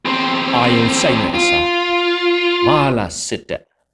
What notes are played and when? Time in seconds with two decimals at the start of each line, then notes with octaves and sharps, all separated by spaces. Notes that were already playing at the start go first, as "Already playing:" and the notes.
0.05 E2 C4
1.35 F4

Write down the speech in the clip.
အာယုံစိုက်မဲ့အစားမာလာစစ်တပ်